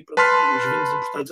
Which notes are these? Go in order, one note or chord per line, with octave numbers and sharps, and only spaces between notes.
B4 A5 B5 C6 F6 B6